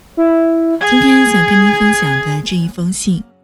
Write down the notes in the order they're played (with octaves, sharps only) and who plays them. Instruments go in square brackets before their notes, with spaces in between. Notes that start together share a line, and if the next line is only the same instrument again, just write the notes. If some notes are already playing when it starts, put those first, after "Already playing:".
[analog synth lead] E4
[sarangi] G#4 [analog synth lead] G#6